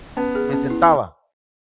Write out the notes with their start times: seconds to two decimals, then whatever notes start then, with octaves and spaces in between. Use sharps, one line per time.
0.17 B3 C#4
0.35 G#4
0.53 C#4
0.70 E4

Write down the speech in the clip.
Me sentaba.